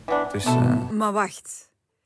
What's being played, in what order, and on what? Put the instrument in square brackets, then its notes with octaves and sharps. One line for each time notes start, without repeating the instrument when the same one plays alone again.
[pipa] E3 B3 D4
[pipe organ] B2 [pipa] A3 E4 A4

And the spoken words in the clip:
Dus... eh, Maar wacht.